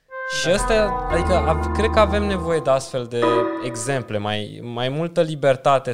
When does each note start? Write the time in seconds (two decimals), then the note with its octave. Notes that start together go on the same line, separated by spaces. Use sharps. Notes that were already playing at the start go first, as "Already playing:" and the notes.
0.11 C5
0.57 F1 D#3 B3
1.10 D#2 A2 C3 A3 F4
3.22 E4 F#4 D5 D#6 A6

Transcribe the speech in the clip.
Și da. asta, adică av- cred că avem nevoie de astfel de exemple, mai, mai multă libertate